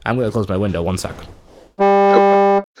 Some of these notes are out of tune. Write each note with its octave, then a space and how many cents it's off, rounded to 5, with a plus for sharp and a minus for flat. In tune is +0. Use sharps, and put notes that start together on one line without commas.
G3 +25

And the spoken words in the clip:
I'm gonna close my window one second. Okay.